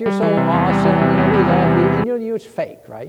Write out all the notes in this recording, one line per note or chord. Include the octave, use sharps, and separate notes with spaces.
G3
E3
C3
E2
G3
E3
C3
E2
G3
E3
C3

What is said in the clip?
You're so awesome. You know, we love you. And, you know, you it's fake, right?